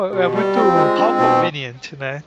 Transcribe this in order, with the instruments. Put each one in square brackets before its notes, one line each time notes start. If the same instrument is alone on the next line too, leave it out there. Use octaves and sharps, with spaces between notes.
[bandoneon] B2 [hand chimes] G4
[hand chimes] G4
[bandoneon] G3
[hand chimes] G4
[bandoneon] C4
[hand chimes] F4
[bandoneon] G#3 [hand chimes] F4
[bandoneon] C4 [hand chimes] D4
[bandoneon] B2 [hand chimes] D#4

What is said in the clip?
é muito how convenient, né?